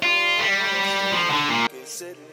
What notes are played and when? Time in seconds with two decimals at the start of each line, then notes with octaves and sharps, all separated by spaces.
0.03 F4
0.39 G3
1.12 F3
1.30 D3
1.48 A#2